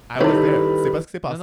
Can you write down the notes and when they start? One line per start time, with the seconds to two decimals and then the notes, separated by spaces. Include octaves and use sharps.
0.21 D#3 G3 E4 G4 A4 B4 C#5